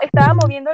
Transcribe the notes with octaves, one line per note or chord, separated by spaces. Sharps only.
A#2
C3
A2